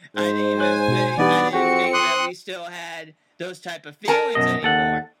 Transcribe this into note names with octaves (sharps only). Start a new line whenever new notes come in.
G#2 C5
C#5 G#5 F#6 G6
B2 F#4
G2 E3 B3 D#4 G4 D5
F2 C4 F#4 G#4 G5 C#7
C6 D6 D#6 F#6
A#4 G#5 A5
F#2 B2 D#5
D#2 A4 F#5